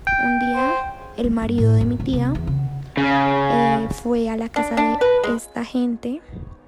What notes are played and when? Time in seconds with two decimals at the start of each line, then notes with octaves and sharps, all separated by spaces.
0.07 G5
0.56 C5
1.24 G#3
1.42 G2
1.58 A2
1.81 F#2
2.00 D2
2.13 C2
2.35 E2
2.47 C#3
2.97 C#3
4.56 D4
4.77 D4
5.01 B4
5.24 G#3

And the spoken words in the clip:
Un día el marido de mi tía eh, fue a la casa de esta gente